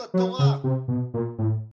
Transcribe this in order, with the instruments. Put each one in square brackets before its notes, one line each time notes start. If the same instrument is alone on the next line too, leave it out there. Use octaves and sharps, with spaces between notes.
[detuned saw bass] F#3
C#3
C3
B2
A#2
A2